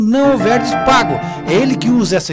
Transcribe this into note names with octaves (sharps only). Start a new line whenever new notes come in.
D2
D2 E5
G5
D2 F5
F3 E5 G5
D2 F5 A5
F3
F3
D3
E3
E3
G2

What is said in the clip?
não houverdes pago. É ele que usa essa